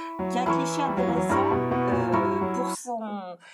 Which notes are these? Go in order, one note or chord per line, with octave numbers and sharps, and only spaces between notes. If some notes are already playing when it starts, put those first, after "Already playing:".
Already playing: E4 C#5
F#3
E3 E4 A#4 C#5
G3
F#3
E3
F#3
G2 G3 E4 A#4 C#5
B2 B3
B2 B3
A#2 A#3
G2 G3 E4 A#4 C#5
F#3